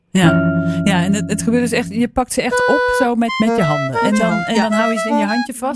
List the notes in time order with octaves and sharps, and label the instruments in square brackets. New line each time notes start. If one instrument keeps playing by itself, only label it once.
[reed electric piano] F#2 E3 F3 C#4 E5 F6
[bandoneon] B4
[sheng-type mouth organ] C6
A#3
E5
A#4
C5
F5
A#5
E5
E5
D4
G#5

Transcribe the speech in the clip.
Ja. Ja, en het, het gebeurt dus echt, je pakt ze echt op zo met, met je handen. en dan, hand, en ja. dan hou je ze in je handje vast.